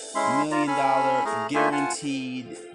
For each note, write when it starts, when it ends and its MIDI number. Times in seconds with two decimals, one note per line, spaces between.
0.15 0.42 56
0.15 0.42 61
0.15 0.42 64
0.15 0.42 76
0.15 0.42 84
0.51 0.63 65
0.51 0.63 74
0.51 0.63 82
0.67 1.24 61
0.67 1.24 69
0.67 1.24 80
0.67 1.24 83
0.67 1.24 89
1.25 1.47 57
1.25 1.47 68
1.25 1.47 82
1.25 1.47 89
1.54 1.69 57
1.54 1.69 58
1.54 1.69 63
1.54 1.69 65
1.54 1.69 76
1.54 1.69 80
1.72 1.93 65
1.72 1.93 78
1.72 1.93 80
1.72 1.93 81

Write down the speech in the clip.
million dollar guaranteed